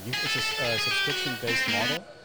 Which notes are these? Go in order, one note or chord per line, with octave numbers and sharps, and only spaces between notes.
G#4
A4
A4
A4
G#4
G#4
G4
F#4
C4
A#3
B3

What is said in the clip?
You, it's a uh, subscription-based model,